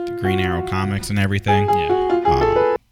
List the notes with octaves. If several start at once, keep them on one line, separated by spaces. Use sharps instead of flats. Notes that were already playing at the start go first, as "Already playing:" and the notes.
Already playing: F4
F#4
G#4
G#4
F#4
F4
G#4
A4
B4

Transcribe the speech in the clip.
the Green Arrow comics and everything. yeah. Um,